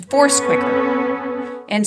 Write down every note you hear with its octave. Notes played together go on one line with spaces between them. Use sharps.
B3 C#4 A4 B4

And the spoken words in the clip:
force quicker. And